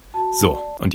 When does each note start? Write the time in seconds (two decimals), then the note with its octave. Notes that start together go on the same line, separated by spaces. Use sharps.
0.14 F#4 A5
0.54 D5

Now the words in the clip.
So, und